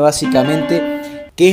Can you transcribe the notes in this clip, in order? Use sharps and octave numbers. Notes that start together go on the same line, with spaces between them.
C4
D5
C#4
D4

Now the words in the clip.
básicamente qué